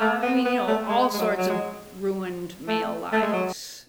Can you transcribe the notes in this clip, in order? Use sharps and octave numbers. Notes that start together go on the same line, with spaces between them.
A3
B3
B3
A3
G#3
G#3
F#3
F#3
G#3
A3
A3
G#3
F#3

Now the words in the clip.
uh, I mean, you know, all sorts of ruined male lives.